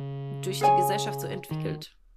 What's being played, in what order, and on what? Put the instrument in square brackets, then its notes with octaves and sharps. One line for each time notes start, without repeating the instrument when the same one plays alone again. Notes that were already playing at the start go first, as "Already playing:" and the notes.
Already playing: [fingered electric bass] C#3
[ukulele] G#4 C#5 G#5
[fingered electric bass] D#3